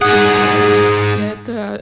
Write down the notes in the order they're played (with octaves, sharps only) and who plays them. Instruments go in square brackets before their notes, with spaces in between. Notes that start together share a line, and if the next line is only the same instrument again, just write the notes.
[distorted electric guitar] G#2 F#5 [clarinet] G#4